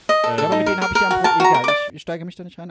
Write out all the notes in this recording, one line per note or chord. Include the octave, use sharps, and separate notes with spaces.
D#5
A4
A4
D#4
A#4
A#4
A#4
F#4
A#4 A5
F#4 A#5
A#4
D5 D6